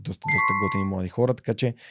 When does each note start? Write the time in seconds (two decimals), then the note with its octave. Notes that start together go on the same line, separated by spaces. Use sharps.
0.24 A5
0.28 C7
0.33 B6
0.38 C#6
0.43 C6